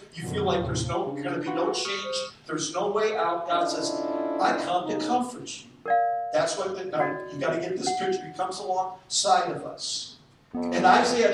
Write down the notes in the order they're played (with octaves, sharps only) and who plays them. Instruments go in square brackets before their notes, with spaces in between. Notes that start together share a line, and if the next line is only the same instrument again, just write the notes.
[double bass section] F#2 B2 D3 D#3 F#3
D#2 A2 C3 F3
[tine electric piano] C#3 [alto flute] D4
[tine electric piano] F4 F#4 B4
[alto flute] G4 [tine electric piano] C#6 D#6 F6
[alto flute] C5
[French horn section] C#4 D4 E4 F4 A4 D#5
C#3 D#4
[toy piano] A#4 D5 F5
F#4 D5 D#5
F#5
[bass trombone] F2 [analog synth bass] B3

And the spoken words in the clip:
you feel like there's no going to be no change. There's no way out. God says, I come to comfort you. That's what the, now, you got to get this picture. He comes alongside of us. In Isaiah